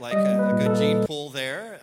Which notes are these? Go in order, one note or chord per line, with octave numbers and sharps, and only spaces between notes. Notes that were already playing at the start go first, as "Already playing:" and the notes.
G3 D#5
A#3
B4
A#2
A4
A#3